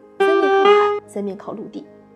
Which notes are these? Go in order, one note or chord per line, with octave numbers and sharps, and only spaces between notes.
G4
G4
G#4